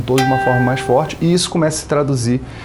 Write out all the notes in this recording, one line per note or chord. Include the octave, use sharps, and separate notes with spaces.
G4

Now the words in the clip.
todo, de uma forma mais forte, e isso comece a se traduzir